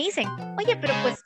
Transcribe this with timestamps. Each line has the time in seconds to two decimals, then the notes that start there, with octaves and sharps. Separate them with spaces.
0.23 B2 G4 C6 F#6
0.38 F3 B3 A4 F#5
0.65 C3 D#4 G4
0.86 C#3 G#3 C4 G#4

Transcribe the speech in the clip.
dicen, oye, pero pues